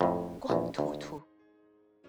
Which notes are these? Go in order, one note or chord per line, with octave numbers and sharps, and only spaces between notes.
F2 A2
A#1 E2
D2